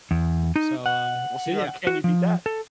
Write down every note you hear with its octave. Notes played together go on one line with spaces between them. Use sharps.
E2
D#4
F#5
F#4
F3
A4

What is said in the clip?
Yeah. So uh, We'll see yeah, Can you beat that?